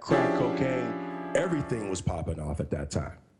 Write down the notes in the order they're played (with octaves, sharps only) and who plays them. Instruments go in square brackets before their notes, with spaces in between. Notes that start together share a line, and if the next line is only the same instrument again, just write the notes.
[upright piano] F3 C#4 D4 E4 G4 G#4